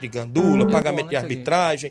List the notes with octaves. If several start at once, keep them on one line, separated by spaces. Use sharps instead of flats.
G3
A3